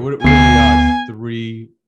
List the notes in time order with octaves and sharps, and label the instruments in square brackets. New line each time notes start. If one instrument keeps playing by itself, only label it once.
[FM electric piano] D2 [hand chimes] B3 C7 [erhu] G#5